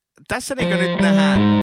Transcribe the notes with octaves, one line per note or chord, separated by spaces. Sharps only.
F3
G3
G#2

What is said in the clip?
tässä niinkö nyt nähdään